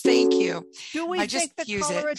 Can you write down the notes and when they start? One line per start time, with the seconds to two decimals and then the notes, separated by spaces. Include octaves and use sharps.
0.05 C#4 F#4 A4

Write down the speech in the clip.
Thank you. Do we I just think the color it.